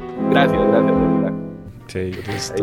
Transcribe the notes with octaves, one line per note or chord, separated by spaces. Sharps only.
E3 G#3 C4